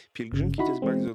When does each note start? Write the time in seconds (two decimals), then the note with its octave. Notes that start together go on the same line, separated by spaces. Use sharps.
0.32 G1 C#3
0.58 D#4 E4 F#4 B5
0.82 E3 G#3 C4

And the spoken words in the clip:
pielgrzymki to jest bardzo